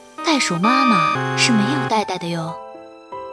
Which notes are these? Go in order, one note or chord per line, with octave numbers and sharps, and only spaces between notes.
D#4
D#4 D5 D6 D#6
C3 F#4 G#4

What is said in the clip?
袋鼠妈妈是没有袋袋的哟。